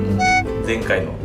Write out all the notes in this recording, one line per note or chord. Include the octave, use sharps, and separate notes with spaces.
F#5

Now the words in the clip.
前回の